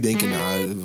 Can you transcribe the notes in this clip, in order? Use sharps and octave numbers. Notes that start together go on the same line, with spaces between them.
G#3
B3
F#4
B4